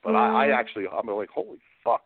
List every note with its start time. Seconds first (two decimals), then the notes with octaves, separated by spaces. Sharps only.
0.05 A3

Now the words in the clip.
But I, I actually I'm like, holy fuck!